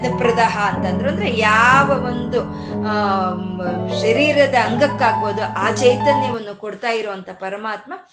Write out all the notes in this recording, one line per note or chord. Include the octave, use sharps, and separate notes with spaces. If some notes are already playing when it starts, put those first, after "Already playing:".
Already playing: E2 B2 F#3 A5
B5
C#6
F#2 C#3 G#3
E2 D3 G#3 B5
G#2 G#3
A2 F#3 A3 F#5
E5
D5
D5
E5
A2 G#3 F#5
G#5
B5
A5
B5
A2 G#3
F#5
G#5
A5
B5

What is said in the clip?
ಪ್ರದಹ ಅಂತಂದ್ರು ಅಂದ್ರೆ ಯಾವ ಒಂದು ಶರೀರದ ಅಂಗಕ್ಕಾಗ್ಬೋದು ಆ ಚೈತನ್ಯವನ್ನು ಕೊಡ್ತಾ ಇರುವಂತ ಪರಮಾತ್ಮ